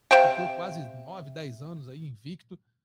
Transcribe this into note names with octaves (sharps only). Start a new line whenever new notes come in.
C3 C5 F5 G5